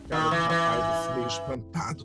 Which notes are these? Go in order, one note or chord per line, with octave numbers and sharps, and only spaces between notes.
D#3
E3
E3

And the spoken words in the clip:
cara do rapaz, assim, meio espantado